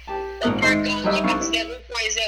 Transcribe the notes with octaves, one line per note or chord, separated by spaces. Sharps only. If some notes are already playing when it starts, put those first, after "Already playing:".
G4 A5
G#1 A#2 A#4 D#6 F#6
G#2 D#3 G#3 E5 C6
F#3 G3 D#4 D#5 E5
C2 D4 F5 C#6 E6
E4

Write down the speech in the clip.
on peut gagner par 0.01.